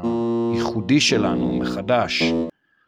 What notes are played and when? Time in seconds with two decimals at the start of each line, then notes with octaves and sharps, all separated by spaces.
0.03 A#2
1.10 B1
2.20 E2